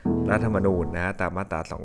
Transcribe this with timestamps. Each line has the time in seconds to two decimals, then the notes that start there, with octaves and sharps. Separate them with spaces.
0.05 E2 B2 A3 E4